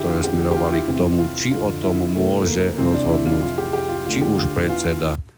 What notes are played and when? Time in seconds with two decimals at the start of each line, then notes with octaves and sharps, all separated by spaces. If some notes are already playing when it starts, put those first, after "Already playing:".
Already playing: F2 D3 E4 G4
0.09 F4
0.24 E2 D3 G4
0.40 G4
0.51 G4
0.56 F4
0.72 E4
0.87 E2 C3 E3 C4
1.19 F4
1.52 F2 D3 F4
1.83 E4
2.15 D2 C3 E3 A3
2.47 A#3
2.78 C2 C3 E3 C4
2.94 D4
3.09 E4
3.26 F4
3.41 F2 C3 E3 F4
3.58 G4
3.73 G4
3.89 F4
4.05 D2 D3 F4
4.21 G4
4.37 F4
4.68 E2 E3 F4